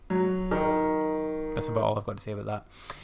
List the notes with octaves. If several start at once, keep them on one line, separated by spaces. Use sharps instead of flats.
F#3
D#3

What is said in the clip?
That's about all I've got to say about